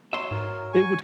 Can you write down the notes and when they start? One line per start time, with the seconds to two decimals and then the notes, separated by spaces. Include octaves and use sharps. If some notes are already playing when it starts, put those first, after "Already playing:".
0.13 F#3 E5 C6
0.31 G#2 A#4
0.73 G#5 C#6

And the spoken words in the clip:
it would